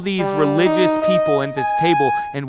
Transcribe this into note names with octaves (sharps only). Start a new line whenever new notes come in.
G3
D#4
D#5
G#5